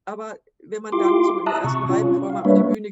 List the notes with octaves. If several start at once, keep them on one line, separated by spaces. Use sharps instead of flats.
E4 F4 G4 C6 D6
E5 A5 A#5 D#6 E6 F#6
C3 C#6
C#4 F4
F5
G3 A#3 D4 B4 C#5 E5